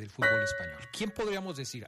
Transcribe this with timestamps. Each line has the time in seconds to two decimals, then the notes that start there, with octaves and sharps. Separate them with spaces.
0.22 C#5 F#6 A#6 B6